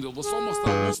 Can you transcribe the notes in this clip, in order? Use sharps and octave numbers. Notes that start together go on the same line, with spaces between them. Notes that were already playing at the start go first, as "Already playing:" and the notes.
G#4
G2